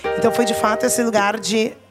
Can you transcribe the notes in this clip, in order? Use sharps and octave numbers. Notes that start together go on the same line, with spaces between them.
G4 A#4 D#5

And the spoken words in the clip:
Então foi de fato esse lugar de